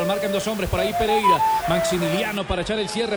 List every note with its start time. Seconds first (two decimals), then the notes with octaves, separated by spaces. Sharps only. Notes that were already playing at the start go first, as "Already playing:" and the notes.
Already playing: D5
0.77 E5
0.92 F5
1.08 G#5
1.23 B5
1.38 A5
1.62 F5
1.70 E5
2.00 D5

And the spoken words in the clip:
Lo marcan dos hombres. Por ahí Pereira. Maximiliano para echar el cierre.